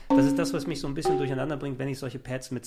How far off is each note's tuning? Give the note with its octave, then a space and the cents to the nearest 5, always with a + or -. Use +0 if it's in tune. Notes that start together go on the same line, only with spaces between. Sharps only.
C#4 +0 C5 +0
F#4 +0 G5 +0